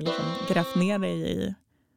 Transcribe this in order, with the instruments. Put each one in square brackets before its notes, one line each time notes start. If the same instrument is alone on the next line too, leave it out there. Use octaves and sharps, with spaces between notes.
[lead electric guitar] C4 [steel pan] E4 B4 D5 [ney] C#6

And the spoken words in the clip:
liksom grävt ner dig i,